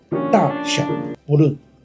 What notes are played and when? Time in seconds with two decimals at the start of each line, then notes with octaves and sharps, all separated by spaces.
0.12 F3 A#3 C#4 D4 G4
0.50 D4
0.88 C#3 F3 A#3